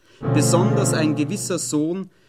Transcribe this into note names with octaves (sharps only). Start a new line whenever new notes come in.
B2 D3 F3 A3 C4 C#4